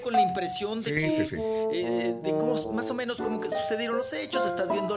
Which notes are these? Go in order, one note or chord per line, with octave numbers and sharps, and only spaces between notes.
F#5
D#4
A3
A#2
D#3
A2
D4 F#4 A4 B4
D#5 G5
C5
F4 C5 F5
D#4 E5 G#5 B5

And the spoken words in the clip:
con la impresión de Sí, que sí, eh, de cómo más o menos cómo que sucedieron los hechos, estás viendo